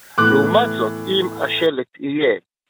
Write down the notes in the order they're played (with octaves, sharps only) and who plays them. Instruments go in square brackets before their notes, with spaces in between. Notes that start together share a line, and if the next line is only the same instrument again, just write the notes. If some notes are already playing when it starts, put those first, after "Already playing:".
[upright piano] A2 E3 B3 D6 F#6